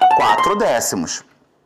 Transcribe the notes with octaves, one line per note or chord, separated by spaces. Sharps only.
F#5
A5
B5
A#5
C6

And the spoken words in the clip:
4 décimos.